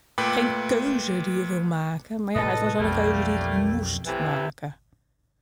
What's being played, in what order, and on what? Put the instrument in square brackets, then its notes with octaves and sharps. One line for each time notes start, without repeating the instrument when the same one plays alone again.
[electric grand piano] A#2 A3 B4 G5 B5 D6
[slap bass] A2 C3 G#3 [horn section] A4 B4 D#5
[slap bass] B1 F2 [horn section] G3 A3 A#3
[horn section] A2 C3 E3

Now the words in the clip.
geen keuze die je wil maken. Maar ja, het was wel een keuze die ik moest maken.